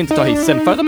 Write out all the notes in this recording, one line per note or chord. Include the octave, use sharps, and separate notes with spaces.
D#4
D4
E4
D#4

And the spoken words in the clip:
inte tar hissen? För att de